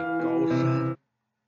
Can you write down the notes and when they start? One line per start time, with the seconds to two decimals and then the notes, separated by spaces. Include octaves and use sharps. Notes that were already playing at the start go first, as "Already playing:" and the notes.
Already playing: E3 F5 F6
0.20 E3
0.50 C3